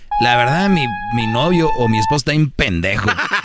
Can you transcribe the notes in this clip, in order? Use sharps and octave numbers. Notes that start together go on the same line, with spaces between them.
G#5
A5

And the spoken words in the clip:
la verdad mi, mi novio o mi esposo está en pendejo.